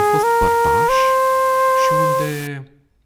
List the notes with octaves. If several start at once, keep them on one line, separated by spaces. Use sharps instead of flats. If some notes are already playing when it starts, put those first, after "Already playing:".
Already playing: G#4
A#4
C5